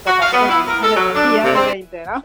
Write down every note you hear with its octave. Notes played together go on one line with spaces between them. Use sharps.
F#4
F5
B3
E4
A#4
A4
F#3
D4
C3
C4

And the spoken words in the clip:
tocando con la misma energía de 20, ¿no?